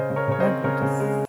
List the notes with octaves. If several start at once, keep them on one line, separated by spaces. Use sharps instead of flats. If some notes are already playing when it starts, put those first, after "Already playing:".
Already playing: C#3 C5 D#5
C#3
A#4 C#5
C#3 C#5
C5 D#5
C4
C#3 A#4 C#5
C#3
G#3